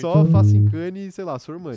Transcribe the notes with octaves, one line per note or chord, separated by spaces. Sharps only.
D#3
E3
G#2